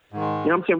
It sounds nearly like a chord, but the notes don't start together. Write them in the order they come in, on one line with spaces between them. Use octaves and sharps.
G#2 D#3 G#3